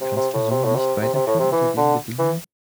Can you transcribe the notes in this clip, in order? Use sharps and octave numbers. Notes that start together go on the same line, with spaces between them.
C3
C3
A2
C3
A2
C3
C3
C3
A2
C3
E3
D3
E3